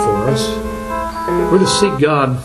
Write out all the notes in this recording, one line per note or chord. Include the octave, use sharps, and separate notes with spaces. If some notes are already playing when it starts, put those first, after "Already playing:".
Already playing: G#3 G#4
C5
A3
C5
C5
E4
E4
F3
G#3 B4
C4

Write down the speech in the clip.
for us. We're to seek God